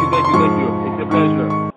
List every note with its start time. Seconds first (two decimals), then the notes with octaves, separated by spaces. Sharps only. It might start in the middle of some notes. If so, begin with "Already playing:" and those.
Already playing: F2 C3 D#3 C6 C#6
0.13 C6
0.25 C6
0.34 G#2 F3 C#6
1.11 G#2 D#3 C#6
1.50 C#6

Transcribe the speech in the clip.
you, thank you, thank you. It's a pleasure